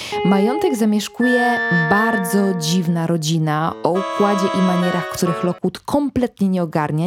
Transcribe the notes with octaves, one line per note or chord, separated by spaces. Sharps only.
G#4
A#3 A6
A2
E4 C#5 D#5 C#6
F#4
A3 F#4 C#5 E5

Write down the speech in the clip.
Majątek zamieszkuje bardzo dziwna rodzina o układzie i manierach, których Lockwood kompletnie nie ogarnia.